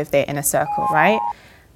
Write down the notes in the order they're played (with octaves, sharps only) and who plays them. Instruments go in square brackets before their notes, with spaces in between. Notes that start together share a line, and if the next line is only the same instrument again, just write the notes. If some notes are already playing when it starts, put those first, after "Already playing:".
[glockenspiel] G#5
[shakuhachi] C6
A#5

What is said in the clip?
of their inner circle, right?